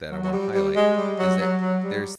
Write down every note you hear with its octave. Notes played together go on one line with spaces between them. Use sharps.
F#3
F#3
G3
G3
G#3
G3
F#3
F#3
F#3
G3